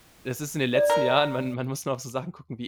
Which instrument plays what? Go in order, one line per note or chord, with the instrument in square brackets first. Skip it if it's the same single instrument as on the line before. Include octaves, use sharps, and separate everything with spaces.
[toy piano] D5
[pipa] A#4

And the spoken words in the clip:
das ist in den letzten Jahren man man muss nur auf so Sachen gucken wie